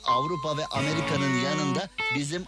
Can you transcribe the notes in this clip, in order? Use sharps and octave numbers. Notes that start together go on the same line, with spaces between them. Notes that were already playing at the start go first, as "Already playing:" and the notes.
C6
A2 C#4
F#3
A4